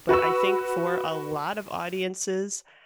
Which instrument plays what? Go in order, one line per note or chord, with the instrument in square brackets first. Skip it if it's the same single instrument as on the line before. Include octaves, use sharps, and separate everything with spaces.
[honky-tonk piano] F#4 B4 C#6 E6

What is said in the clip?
But I think for a lot of audiences,